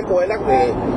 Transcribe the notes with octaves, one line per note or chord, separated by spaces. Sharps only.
G5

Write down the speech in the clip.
escuela, eh,